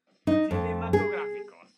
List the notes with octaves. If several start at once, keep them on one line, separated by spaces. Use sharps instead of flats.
D#4
F2
G#4